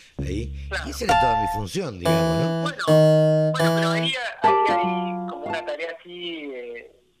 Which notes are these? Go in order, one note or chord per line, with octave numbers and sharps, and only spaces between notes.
C#2
D1 F5 A5
E3
D#3
E3
G4 A#4 A5 B5 D6
F4 A4 F5
F#3
F5 A5